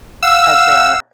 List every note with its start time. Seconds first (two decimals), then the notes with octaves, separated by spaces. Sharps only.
0.23 F5 F#5 E6